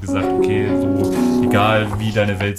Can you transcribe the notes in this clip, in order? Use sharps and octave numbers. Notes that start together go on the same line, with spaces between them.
C#4
F#4
F#3
B2
C#4
C#4
F#3
E2
B2
G#2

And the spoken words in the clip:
gesagt, okay, so egal wie deine Welt